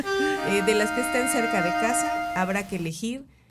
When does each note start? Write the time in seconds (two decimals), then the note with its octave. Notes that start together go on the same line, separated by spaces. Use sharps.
0.05 G4
0.37 D#4 F5